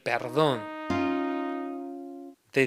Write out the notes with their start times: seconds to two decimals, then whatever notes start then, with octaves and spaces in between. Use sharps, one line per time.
0.17 D#4
0.90 C#4 F4